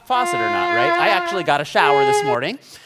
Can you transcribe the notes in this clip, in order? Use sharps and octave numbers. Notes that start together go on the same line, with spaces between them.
F4
G#4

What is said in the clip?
faucet or not, right? I actually got a shower this morning,